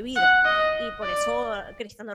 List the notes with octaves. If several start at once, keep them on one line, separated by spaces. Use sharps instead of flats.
F#5
D#5
D5